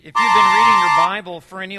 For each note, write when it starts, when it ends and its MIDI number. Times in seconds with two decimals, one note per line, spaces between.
0.16 1.04 81
0.16 1.04 82
0.16 1.04 84
0.16 1.04 86